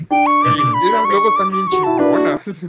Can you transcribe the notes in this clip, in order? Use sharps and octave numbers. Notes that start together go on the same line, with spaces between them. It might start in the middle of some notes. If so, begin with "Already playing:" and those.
D4 G5
C#6
D6
D6
B5
C#6
D6
D6
F#4 C#6
E4 A5
D4 B4
F#4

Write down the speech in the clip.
Esas luego están bien chingonas.